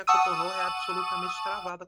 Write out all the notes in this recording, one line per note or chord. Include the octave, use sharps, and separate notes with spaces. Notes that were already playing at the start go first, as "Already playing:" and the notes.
F#5 A5 C#6 D#6 E6 D#7